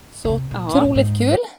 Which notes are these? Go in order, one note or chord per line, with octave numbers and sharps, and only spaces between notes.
D3
C3
A#2
A#2
G2
G#2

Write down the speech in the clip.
Så Ja. otroligt kul.